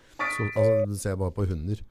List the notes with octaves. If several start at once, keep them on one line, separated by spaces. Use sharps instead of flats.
C#6 D#6 A6 B6 D7
C#5